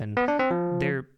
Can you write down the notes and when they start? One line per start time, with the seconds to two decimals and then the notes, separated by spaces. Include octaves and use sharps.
0.17 B3
0.28 D4
0.39 C4
0.51 F3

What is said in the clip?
and there